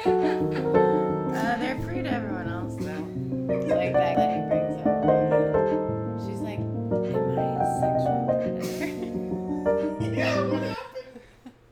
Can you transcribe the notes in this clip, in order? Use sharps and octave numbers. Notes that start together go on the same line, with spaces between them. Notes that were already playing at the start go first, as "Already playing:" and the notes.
F#3 F#4 A4
D#4
D#3
C4
A#4
F#3 A4 C5
D#4
D#3
C4
A3
D#4
A2
C4
A3
D#4
A2
C4
F#3
D#4
C3
C4
F#3 A#4 D5
D#4
C5 D#5
C3
D5 F#5
C4
A3 D5 F#5
D#3
D#3 C5 D#5
D#4
A3 D5 F#5
D#3 F#5
C5 D#5
D#3
A#4 D5
D#4
G3 A4 C5
D#4
A2
A#3
G3
D#4
A2
A#3
F#3 A#4 D5
C3
A4 C5
C3
D#5 G5
A#3
F#5
F#3 D#5 G5
C3
D#5 G5
C3 D#5
D5 F#5
A#3
A#3 C5 D#5
F#3
F#3
D4
A#3
F#3
F#3
D4
G3 A#4 D5
D#4
A2
C4
G3
D#4